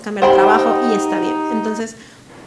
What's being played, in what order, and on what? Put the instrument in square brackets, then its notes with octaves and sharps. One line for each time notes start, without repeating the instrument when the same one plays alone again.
[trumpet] D#4 [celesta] G4 F#5 [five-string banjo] C5 G5 B5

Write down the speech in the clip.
cambiar de trabajo y está bien. Entonces,